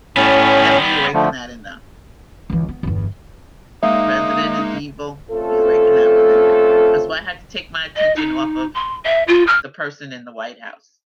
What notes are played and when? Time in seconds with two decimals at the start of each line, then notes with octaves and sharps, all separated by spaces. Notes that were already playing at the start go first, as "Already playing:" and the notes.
0.16 A2 G3 B3 C#4
1.14 D3 F3 A3
2.50 C#2 E3
2.69 B3
2.83 G1 E2
3.83 G#3 A#3 D#4 E5 F5 D#6
5.31 A3 C4 C#4 F4 A4
7.96 D#5
8.16 D#4
8.74 C6
9.05 E5
9.27 F4
9.47 F6